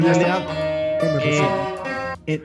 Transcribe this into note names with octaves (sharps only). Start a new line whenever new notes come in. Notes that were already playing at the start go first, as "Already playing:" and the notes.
F3
D4
D#3
D5
F#3
C4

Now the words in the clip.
en realidad ¿Dónde Eh,